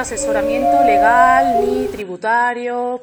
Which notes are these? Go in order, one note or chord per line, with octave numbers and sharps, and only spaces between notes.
D4 C#5
F5
G4 G#4